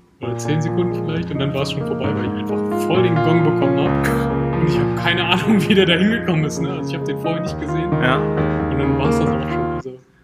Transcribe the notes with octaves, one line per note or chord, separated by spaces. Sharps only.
A#2
A#2
F3
G#3
F2
D#4
C#3
A#3
G#2
G#2
G#3
F4
A#2
F4
F3
C#4
C#2
A#3
C#3
F3
A#2
F4
F3
G#3
F2
D#4
F3
A#3
C#3
C#3
G#3
D#4
D#2
F4
D#3
G#3
D#2
D#2
C#3
A#3
D#2
F4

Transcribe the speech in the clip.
oder zehn Sekunden vielleicht und dann war es schon vorbei, weil ich einfach voll den Gong bekommen habe und ich habe keine Ahnung, wie der da hingekommen ist. Ne? Also ich habe den vorher nicht gesehen Ja. und dann war es das auch schon. Also